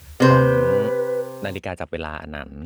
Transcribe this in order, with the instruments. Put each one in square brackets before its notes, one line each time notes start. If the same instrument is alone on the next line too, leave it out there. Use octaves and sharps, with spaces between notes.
[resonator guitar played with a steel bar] C3 C5 [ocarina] B4